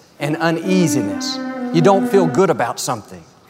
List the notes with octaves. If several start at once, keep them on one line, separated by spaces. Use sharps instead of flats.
E4
D4
C4
B3